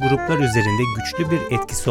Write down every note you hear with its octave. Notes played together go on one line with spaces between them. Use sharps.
G5
F4
B4
F#5
A5
B5
C#6
F#5
C5
C5
G4